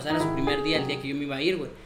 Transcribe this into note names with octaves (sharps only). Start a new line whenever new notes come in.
D#4
G#2 D#3 G#3 E4
G#4
C3 F#3 G#4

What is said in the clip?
sea, era su primer día, el día que yo me iba a ir, güey.